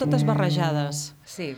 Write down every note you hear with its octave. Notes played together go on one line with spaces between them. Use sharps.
D3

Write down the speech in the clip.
totes barrejades. Sí,